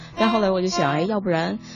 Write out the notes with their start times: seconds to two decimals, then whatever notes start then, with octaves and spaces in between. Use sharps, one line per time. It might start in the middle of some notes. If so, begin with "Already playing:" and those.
0.18 F4
0.73 F4